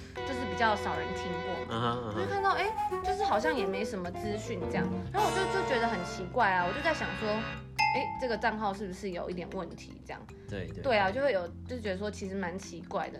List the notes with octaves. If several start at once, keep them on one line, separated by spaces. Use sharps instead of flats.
F#4 B4
B4
A5
B4
A5
G#5
F#4
F#5
G5
D#5
B4
G4
B4
F4 F5 G5
A4 E5
A#4 C5
A#3 B3 F4 A4 B4 D5
D#3 E3 F#3 A#3 F#4
F#2 D3 D4 E4 F4
D3 A3 E4 F#4 A#4 F5
D2 E3 C#4 C#5 D#6 F#6
G#5 A5 C7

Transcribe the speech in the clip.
就是比较少人听过嘛，uh huh, uh huh. 我就看到，哎，就是好像也没什么资讯这样，然后我就就觉得很奇怪啊，我就在想说。哎，这个账号是不是有一点问题？这样，对对，对啊，就会有，就是觉得说其实蛮奇怪的。